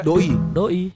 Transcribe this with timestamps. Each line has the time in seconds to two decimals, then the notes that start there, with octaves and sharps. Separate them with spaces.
0.16 E3 G#3
0.29 C#2 C3 E3 G#3